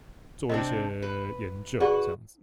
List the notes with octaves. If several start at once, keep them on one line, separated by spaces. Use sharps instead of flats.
C3 C4 D4 D#5
B4
F#4 G#4 B4 D5 F#5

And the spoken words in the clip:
做一些研究，这样子。